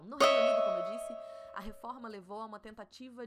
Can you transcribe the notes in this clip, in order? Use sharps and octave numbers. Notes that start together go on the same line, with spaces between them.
C#5 D#5 E5